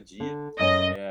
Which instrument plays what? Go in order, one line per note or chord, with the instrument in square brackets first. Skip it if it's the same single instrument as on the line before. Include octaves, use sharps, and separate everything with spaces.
[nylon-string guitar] D3
[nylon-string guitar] F#2 C#4 [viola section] D#5